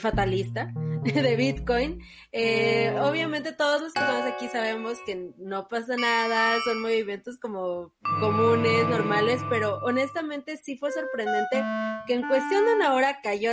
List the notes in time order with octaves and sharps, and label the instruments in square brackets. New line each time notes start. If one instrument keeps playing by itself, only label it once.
[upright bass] A#2
[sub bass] D#3
C#3
A#1
[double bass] C3 G#3
[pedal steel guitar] F#4 [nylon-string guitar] C5 D5 [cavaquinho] G#5 [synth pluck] F#6
[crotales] D6 C#7 D7 F#7
D6 E6 D7
[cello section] G#2 D3 E3 [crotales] D6
[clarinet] C5
F#5
A3
D4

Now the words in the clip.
fatalista de Bitcoin. Eh, obviamente todos los que estamos aquí sabemos que no pasa nada, son movimientos como comunes, normales, pero honestamente sí fue sorprendente que en cuestión de una hora cayó